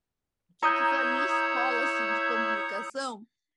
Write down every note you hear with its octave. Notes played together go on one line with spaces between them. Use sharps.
E4 C#5 A#5 D#6 G6